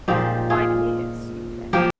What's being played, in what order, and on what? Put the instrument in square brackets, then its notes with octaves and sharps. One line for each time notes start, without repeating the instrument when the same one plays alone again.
[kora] A#2 F3 G#3 D#4 G4
F4 G#4
F3 A#3 G4 A#4